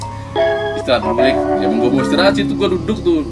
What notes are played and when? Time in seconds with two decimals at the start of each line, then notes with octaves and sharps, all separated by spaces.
0.02 A#5
0.36 F4 G#4 E5 G5 G#6
1.02 F#4 C#5 D#5 A#5 B5
1.18 D4 F#4 D5 E5 F5
1.98 A4 C5 A#5